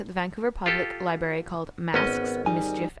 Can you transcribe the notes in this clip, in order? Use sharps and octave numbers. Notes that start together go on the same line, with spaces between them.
F4 G4 A4
G#1 B3 C#4 D#5
G3 D#4 G#5